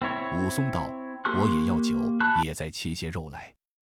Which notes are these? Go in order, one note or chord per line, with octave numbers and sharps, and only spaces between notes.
C4 E4 C#5
A#3 G4 C6 C#6 F#6
A5 B5 C#6 F#6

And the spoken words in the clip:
武松道：“我也要酒，也再切些肉来。”